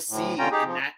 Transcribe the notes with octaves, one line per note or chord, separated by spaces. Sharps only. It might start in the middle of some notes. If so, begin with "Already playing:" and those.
D2 A2
D#2 D3 C#4 F4 G5 A#5
D#4 G4 G#4
F3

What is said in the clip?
see in that